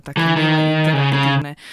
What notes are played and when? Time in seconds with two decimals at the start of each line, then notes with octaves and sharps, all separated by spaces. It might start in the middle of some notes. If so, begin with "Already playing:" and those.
0.17 E3
0.36 D#3
0.93 C#3
1.13 C#3